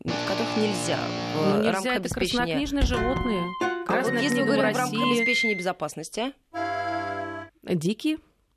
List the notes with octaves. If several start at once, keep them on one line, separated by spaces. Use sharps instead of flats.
A#2 D4
A#2 F#3 C6
F4 F#4 F#5
F#3 A4 C5
D3 A#6
C6
C7
G2 E4 F5